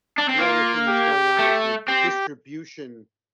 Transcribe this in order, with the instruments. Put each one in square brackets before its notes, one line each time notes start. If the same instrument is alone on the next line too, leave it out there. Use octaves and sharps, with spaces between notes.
[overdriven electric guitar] D4
C4
[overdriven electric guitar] A#3 [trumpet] F4
[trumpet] G4
[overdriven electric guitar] A3
[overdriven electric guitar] C4 [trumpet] G4